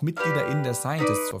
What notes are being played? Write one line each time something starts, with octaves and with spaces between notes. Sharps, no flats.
G4 B4 D5 F5
D#4 B4 D5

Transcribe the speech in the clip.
MitgliederInnen der Scientists for